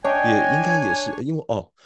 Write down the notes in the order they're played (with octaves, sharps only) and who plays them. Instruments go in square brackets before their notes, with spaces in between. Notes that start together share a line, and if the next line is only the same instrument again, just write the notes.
[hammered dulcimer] D4 [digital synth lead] C#5 [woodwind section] D#5 G5 [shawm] G#5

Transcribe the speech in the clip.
也应该也是因为哦，